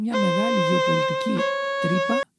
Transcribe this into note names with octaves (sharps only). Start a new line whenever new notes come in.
C5
C#5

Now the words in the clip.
μια μεγάλη γεωπολιτική τρύπα,